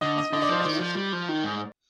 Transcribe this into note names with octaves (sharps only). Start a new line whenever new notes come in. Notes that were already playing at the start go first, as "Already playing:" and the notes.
D3 D#5
D#5
D3 D#5
D5
F3 C5
D5
D#3
F3
G3
F3
D#3
G#2